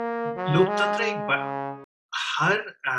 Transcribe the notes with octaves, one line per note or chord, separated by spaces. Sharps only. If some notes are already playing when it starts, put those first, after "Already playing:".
Already playing: A#3
F#3
G#3
G#3
C#3